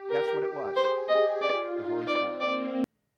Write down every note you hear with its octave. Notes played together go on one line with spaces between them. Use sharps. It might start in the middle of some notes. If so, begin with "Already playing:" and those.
Already playing: G4
A#4
G#4 C5
G4 D#5
F4 D5
D#4
C4 D5
A#3 D5